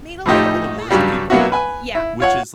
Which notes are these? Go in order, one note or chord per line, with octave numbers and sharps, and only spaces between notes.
A2 F3 A3 D#4 G4
G2 C#3 F#3 G3
F#3 A#3 B3 C#4 E4 F#4
B4 G#5
E4
F4 C#5 F#5